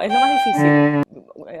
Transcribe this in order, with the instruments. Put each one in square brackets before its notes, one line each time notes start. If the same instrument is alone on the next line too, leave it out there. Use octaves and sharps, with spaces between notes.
[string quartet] G5
D3